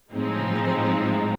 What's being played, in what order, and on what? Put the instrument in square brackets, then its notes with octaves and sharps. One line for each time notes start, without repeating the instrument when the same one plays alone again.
[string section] A2 F3 G#3 C4 D#4